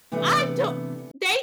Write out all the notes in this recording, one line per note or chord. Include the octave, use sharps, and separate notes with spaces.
C3 E3 A3 B3 D4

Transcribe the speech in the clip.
I don't they